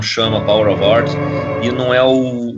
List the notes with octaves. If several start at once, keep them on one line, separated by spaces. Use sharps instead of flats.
F2 G#2 B2 D3 F3 C#5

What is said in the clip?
Chama Power of Art, e não é o,